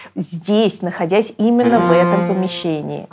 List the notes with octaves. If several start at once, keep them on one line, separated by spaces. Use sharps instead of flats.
A#2
B2
F3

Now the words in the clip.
здесь, находясь именно в этом помещении.